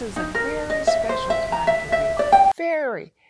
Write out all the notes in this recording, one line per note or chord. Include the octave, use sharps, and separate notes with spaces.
D#4
A#4
D#5
E5
C5
E5
A#5
E5
E5
D5
G5